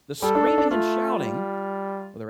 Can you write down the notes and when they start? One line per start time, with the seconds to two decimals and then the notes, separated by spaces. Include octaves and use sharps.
0.22 G3 A4
0.35 D4
0.46 D4
0.58 D4
0.70 A3 F4
1.17 G3